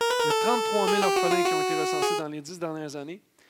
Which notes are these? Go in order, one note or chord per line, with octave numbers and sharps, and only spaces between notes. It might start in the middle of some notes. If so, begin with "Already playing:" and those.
A#4
B4
A#4
A4
G#4
G4
F#4
F4
F#4
G#4